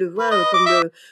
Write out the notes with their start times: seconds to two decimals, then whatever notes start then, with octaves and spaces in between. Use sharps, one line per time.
0.19 B4
0.31 D#5
0.54 D6
0.66 E5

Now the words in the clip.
le vois euh, comme